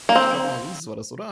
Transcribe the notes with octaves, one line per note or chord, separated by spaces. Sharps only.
A#3
C4